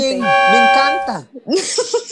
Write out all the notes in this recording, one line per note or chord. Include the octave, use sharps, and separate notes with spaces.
C#5 G5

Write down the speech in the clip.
Muy bien, me encanta.